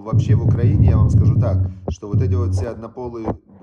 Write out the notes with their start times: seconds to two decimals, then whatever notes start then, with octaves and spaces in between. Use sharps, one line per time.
0.13 G2
0.29 F#2
0.46 F#2
0.63 F#2
0.73 E2
0.80 F#2
0.88 E2
0.96 F#2
1.04 E2
1.13 F#2
1.24 G2
1.36 F#2
2.13 F#2